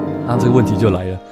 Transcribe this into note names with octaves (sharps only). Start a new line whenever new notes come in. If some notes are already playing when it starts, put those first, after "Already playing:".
Already playing: G1 F#2 D#3 G3
F#2 D#3 G3